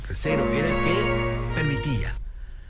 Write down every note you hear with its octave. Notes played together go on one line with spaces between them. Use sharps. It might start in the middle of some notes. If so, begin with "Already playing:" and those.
A#2 G#3 C#5
C#5
A#4